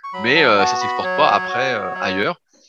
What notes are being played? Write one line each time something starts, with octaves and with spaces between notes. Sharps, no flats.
C#6
F#3 B5
A5
B3 F#4 A5
B5
F#3 C#5
B3 F#4
F#3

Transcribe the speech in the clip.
Mais ça s'exporte pas après ailleurs.